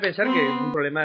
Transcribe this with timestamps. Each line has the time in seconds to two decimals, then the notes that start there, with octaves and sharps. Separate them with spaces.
0.24 B3 C4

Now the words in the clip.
pensar que es un problema